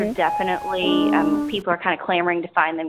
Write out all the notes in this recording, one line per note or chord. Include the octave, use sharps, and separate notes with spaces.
G#5
G#3 D4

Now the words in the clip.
are definitely um, people are kind of clamoring to find them.